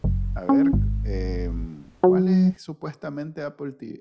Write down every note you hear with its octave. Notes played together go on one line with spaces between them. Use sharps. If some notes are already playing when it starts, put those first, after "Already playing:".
F#1
C#4
G#1
F#3